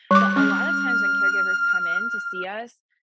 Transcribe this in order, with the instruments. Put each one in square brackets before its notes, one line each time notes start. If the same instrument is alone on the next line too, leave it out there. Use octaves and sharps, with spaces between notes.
[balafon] G3 D6 [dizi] F#6
[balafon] C#4 [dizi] F6